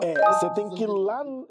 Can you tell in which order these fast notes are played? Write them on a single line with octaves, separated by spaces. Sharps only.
G6 D#5 G#5 D#6 A5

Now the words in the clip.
É, você tem que ir lá.